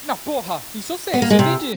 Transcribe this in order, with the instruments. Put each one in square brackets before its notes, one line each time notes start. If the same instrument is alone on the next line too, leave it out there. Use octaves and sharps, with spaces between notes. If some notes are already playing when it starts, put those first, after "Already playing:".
[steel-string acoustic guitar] B3
A#3
G#3
C3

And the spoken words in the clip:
Não, porra, isso eu sei, isso eu entendi.